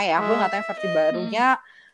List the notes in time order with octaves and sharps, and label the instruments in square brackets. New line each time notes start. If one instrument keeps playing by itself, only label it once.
[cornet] G#3 [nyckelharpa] E5
[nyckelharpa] D#5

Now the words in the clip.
ya. Gue nggak tahu yang versi barunya hmm.